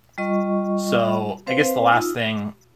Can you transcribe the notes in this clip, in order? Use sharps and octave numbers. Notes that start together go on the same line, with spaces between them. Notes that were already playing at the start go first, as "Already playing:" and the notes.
G3 F4 D#5 C#6
C4 B4 C5 F5
D#4 F4 E6